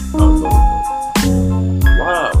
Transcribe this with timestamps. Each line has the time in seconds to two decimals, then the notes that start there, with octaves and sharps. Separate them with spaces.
0.14 D#4
0.45 G#5
1.22 F#2
1.86 G#6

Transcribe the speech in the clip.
Albogo. Wow,